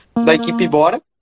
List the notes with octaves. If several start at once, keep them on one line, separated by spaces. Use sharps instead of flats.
A#3
A#3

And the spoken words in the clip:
da equipe Bora,